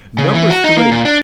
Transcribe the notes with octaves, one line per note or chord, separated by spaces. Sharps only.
C#3
E3
F#4
D#4
A#3
A#2
D4